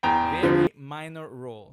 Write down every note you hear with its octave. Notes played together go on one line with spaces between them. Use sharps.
E2 G5 A#5
D3 F3 C4